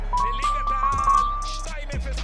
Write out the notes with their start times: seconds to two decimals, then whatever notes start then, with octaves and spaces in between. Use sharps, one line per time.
0.13 B5
0.20 C#6
0.44 D6
0.67 D6
0.83 C#6
0.98 D6
1.07 C#6
1.14 D6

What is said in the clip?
בליגת העל, 2-0